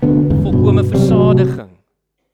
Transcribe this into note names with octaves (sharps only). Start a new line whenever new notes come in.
D2 D3 B3
E2 G#2 C#3
G2 B2
C3 F#3 G3 C4
A2 C3 F#3